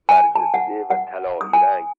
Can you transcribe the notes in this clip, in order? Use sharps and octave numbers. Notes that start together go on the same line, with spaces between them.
G#5
A5
F#5
F#5
D#6
G#5